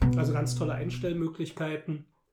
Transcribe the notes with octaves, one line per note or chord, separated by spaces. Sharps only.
B2 B3